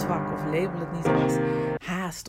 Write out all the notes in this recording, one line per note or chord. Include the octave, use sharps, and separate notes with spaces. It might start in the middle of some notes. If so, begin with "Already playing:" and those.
Already playing: G1 G2 D#3 G3
C3 D#3 A#3